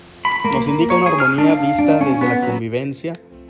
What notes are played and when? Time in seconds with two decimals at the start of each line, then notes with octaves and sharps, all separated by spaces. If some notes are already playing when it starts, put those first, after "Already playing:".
0.25 B5
0.45 A#3
0.66 A#3
0.90 C#5
1.06 G#4
1.20 F6
1.38 D4
1.53 F5
1.79 D4
2.01 C#4
2.21 B3
2.42 F#3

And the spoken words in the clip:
Nos indica una armonía vista desde la convivencia